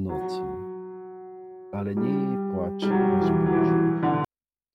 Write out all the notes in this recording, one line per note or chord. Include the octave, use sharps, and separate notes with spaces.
F#3
G3
G3
F#3
E3
F#3
E3
D3